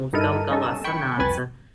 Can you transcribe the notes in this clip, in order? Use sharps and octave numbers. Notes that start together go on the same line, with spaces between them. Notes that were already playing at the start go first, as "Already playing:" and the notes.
G2 D#4 E4 A4 A#4 D#7
G3 C#4 D#4 A4
E7
G5 B5 C#6 C#7
C2 F2 B4 G#5 B5 A6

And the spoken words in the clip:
mums galu galā sanāca.